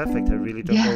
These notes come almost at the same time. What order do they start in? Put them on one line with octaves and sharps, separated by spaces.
B3 D4 G3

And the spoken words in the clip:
perfect." I really don't yeah.